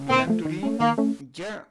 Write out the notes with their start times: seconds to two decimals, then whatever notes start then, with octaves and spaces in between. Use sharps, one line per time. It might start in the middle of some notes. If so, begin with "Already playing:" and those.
0.10 A#2 C4
0.27 F3 A3
0.45 D#3
0.63 A3 C#4
0.80 D#3 A#3
0.98 A3 C#4